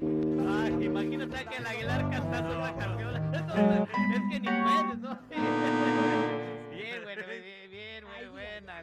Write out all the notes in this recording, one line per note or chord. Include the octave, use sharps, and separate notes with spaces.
D#2
G1 D4
E3
A1
D#3
F#3 G#3
G3 G#3 B3 B5
A#3 F#4 G4 C#5
A#2 D3 B3 D#4